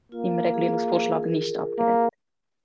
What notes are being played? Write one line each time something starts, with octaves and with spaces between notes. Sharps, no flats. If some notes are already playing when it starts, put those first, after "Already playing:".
A#3 F4
G#4
G#4
A#4
A#3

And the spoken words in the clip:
im Regulierungsvorschlag nicht abgedeckt.